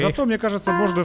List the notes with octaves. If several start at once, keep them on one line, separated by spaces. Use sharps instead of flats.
F4 B5 G6